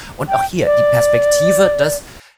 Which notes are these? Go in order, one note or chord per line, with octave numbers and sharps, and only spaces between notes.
G5
D5